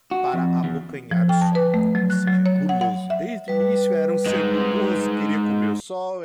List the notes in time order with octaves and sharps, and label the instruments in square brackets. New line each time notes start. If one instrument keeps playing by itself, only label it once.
[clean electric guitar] F#4
F2
E2
[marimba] F3
G5
A5
B4
A3
F#3
F#6
F#3
C#5
F#5
F#5
E5
[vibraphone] G3 B4
[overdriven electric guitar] G#3 D#4